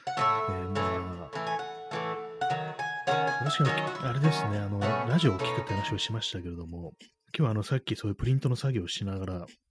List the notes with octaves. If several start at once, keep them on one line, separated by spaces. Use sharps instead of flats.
F#5
A2 E3 A3 E5
A2 E3 A3
A2 E3 A3
G#5
F#5
A2 E3 A3
F#5
D#3 F#3
G#5
D#3 F#3 C#4 F#5
G#5
E5
D#3 F#3 C#4 D#5
F#4
E4
D#3 F#3 C#4
B2 A3 C#4 F#4
E4
E4
B2 A3 C#4 D#4
D#4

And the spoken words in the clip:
ね、まあ、私が、あれですね、あの、ラジオを聞くって話をしましたけれども、今日はあの、さっきそういうプリントの作業をしながら、